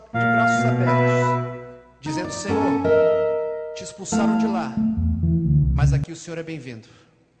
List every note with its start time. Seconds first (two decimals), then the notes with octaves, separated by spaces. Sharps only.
0.14 A#2 F5
0.56 B2
0.86 B4 E5
2.06 D#4
2.24 D5
2.48 A#3 C#4 A4 G5 G#5
2.84 A#4 D#5 E5
4.12 A3 E4 F5
4.77 A3
4.97 E2
5.23 E3
5.45 D2
5.62 C2
5.82 C#3